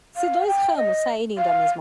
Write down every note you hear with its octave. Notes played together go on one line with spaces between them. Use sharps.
F5
G5
D#5
F5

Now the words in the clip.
Se dois ramos saírem da mesma